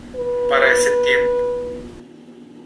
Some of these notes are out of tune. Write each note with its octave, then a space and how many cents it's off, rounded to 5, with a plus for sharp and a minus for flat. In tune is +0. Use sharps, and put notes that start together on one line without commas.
B4 -15